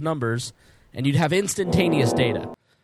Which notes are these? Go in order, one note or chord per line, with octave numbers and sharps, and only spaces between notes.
A#2 E3 F#3 G#3 A3 B3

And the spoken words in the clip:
numbers, and you'd have instantaneous data.